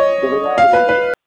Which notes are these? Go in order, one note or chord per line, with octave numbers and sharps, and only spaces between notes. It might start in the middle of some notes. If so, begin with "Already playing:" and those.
Already playing: C#5 D#5
F5
B4
B4